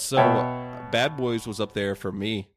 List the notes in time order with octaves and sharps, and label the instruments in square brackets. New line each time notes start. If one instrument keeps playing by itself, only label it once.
[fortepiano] B2 C#5 E5 G5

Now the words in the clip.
So Bad Boys was up there for me.